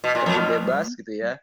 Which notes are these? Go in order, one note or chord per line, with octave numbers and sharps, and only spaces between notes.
B2
A#2
F2
B2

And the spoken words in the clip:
terjun bebas gitu ya.